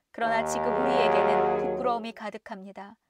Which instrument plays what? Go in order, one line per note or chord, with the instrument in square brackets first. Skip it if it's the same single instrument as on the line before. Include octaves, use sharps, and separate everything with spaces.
[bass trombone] D#2
[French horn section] F#3 G#4